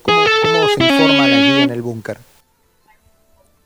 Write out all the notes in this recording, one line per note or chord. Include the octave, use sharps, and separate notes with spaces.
G#4
A4
A4
G#4
E4
C#4